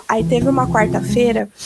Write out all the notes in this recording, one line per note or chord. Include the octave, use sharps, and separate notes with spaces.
C#2 E3
C3 F3
C#2 E3
F3
C3
G3
C#2 G#3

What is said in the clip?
Aí teve uma quarta-feira